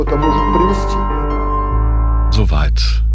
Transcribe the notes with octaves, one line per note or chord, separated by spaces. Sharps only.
D3 C6
A#5
G2
C6
G2
A#5
G3 C6
G3
D3
G1 C6